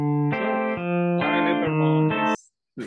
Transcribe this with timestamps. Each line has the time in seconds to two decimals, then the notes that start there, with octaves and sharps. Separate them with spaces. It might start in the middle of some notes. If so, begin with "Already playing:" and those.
Already playing: D3
0.32 A3 C4 G4 C5
0.77 F3
1.21 A3 D4 F4 C5
1.67 D#3
2.10 A3 D#4 A4 C5